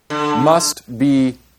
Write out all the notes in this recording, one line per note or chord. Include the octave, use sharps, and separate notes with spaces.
D3